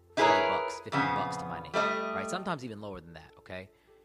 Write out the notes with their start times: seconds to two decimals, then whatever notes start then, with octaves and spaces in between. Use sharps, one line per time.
0.17 D#4 E4 G#4 A#4 B4 C#5
0.92 F2 C#3 B3
1.74 G3 A3 D5 D#5